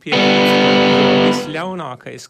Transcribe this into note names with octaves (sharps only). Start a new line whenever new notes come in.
G3 B3